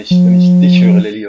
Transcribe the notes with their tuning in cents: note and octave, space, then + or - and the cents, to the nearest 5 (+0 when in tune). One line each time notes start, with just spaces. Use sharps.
F3 +45